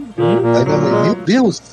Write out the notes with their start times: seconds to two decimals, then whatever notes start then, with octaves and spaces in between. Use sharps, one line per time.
0.18 A#2 F3
0.42 A#2
0.66 A#2 F#3
0.91 G#3